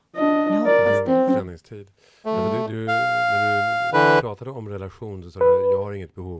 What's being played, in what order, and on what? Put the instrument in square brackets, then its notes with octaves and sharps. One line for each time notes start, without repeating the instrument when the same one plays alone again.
[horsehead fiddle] D4 D#5
A#4 D5
C4
[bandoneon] A3
F5
D3 E3 B4
[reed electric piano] B4